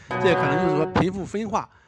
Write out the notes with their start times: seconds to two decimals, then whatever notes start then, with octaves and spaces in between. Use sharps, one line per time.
0.11 B2 F#3
0.31 B2